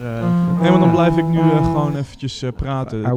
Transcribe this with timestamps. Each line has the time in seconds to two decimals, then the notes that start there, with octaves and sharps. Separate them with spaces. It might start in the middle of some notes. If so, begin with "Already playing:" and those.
0.21 F3
0.59 E3
1.37 E3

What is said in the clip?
eh, Nee, maar dan ja. blijf ik nu eh, gewoon eventjes eh, praten.